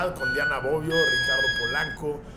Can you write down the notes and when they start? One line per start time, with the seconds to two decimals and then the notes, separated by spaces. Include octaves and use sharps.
0.20 F#6
0.92 G#6